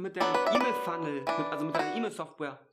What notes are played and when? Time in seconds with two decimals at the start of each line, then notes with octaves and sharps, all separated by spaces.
0.20 F#3 B3 D4 A4
0.34 B4
0.47 E5
0.55 D5
0.60 B4
1.27 E3 D4
1.75 E4
1.79 F#4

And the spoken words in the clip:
mit deinem E-Mail-Funnel, mit, also mit deiner E-Mail-Software